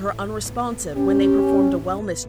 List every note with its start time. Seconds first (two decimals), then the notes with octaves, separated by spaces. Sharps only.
0.96 C#4 G4